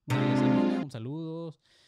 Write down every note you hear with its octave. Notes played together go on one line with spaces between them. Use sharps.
C3 G#3 D4 F4